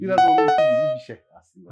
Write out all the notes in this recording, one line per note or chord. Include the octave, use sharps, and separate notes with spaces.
F#5
F#5
A4
F#5
D#5